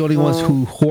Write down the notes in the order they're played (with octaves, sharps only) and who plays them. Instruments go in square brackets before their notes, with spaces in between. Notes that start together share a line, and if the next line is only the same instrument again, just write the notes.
[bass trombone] E3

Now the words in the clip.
only ones who who